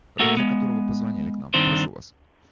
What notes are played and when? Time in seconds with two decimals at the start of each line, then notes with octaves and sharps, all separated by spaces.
0.19 A3 A#3 F#4 A4 A#4
0.37 G#3 B3
1.54 G2 D#3 C4 D4 C5